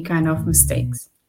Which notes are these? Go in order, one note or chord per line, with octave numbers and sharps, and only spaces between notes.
D#3
A2
C#2
B2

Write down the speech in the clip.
kind of mistakes.